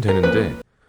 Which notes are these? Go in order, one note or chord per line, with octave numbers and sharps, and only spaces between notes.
A#4
F3 A#3 C#4 B4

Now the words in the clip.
되는데,